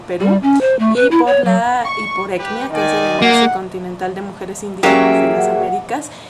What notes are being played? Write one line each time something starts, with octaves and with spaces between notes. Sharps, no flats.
G3
C#4
C5
A3
B4
E4
C#5
F#3
C#6
G4 B4
D#3 D#4 D5 G#5
A#3 F#5
F#3 A#3 C#4 G4 G#4 E5
F#5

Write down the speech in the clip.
Perú, y por la y por ECMIA, que es el Enlace Continental de Mujeres Indígenas de las Américas,